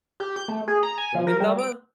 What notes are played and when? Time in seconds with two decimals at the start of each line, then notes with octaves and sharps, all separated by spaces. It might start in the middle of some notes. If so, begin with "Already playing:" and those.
0.20 G4
0.36 G6
0.48 A3
0.68 G#4
0.83 A#5
0.98 G#5
1.15 F3
1.27 A#4
1.40 G3
1.59 D7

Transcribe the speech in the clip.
אתם יודעים למה?